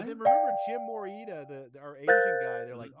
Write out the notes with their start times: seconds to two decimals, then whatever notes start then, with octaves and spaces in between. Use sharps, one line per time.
0.25 D5 F5 G5
2.08 A#4 C5 F5 F#6 G6 A6